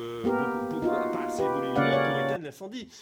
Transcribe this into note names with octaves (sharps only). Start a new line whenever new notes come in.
A#3 B3 G4 A#4
D#4 F4 F#4
G4 B4
C#3 A#3 C#4 D5 F5 F#5
C#5 D5